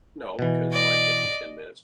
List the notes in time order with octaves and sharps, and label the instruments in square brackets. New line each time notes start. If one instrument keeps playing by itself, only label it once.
[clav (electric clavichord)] B2 E3
[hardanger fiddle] D5 D#5